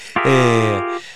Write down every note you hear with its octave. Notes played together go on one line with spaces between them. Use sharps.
F4 G4 G#4 A#4 E5